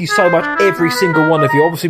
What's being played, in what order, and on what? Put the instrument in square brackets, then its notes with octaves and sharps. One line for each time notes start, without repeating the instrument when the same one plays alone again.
[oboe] G#4
C5
D4
E4
B3
B4
A#4
D#5
A#5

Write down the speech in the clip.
you so much, every single one of you. Obviously,